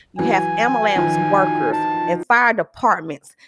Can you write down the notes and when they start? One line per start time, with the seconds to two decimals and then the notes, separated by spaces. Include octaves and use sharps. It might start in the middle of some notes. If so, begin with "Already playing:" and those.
0.19 E3 F#3 G#5
0.96 D#3 F3
1.72 A5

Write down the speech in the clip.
You have ambulance workers and fire departments.